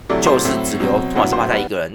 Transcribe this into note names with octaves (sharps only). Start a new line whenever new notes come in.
D2 C3 F#3 A3 E4 D5
C5
A2 F#3 C4 E4
B2 F#3 C4
D2 D3 F#3 B3 E4
C5
G3 B3 B4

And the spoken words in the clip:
就是只留托马斯帕代一个人。